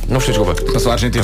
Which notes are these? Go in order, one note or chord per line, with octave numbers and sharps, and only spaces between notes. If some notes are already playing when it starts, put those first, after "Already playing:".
A4
C5
A4
G4